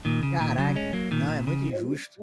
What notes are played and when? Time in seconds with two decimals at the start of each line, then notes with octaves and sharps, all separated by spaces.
0.05 A#2 D#3
0.23 C#3
0.40 A#2 D#3
0.58 C#3 F#3
0.76 G#3 C#4
0.93 F#3 A#3
1.11 A#2 D#3
1.29 A#2
1.47 C#3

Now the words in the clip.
Caraca, não, é muito injusto.